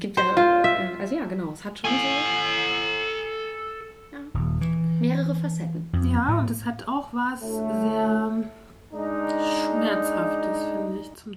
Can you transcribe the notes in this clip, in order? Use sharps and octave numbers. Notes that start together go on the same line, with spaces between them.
C5
F4
E5
A4 G#5
D#1
E3
F2
A2
D2 A2 A3
G#3 D4 D#4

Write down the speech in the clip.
gibt ja, äh, also ja, genau, es hat schon so ja, mehrere Facetten. Ja, und es hat auch was sehr Schmerzhaftes, finde ich, zum